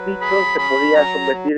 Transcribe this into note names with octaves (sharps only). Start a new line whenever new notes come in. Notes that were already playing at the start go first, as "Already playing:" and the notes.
Already playing: F#3 B4
G#4 B5
C#4 B5
F#3 A#5
F#3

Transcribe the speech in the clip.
dicho se podía convertir